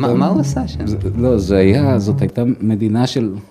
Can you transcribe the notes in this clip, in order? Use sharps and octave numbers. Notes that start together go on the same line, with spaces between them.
F#3
C#3
D#2
D#1
G1
D#2
E2
F#2
G#2
G3
C#3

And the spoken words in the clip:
מה הוא עשה שם? לא, זה היה, זאת הייתה מדינה של